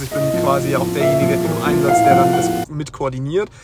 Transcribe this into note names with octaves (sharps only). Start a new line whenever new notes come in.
A2 D#5
F3
A2
F3
A#2 E5
F3
A#2
F3
A2 F5
F5
F3 F#5
A2 F#5